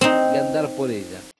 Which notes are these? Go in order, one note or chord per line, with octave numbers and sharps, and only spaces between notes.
C4 D#4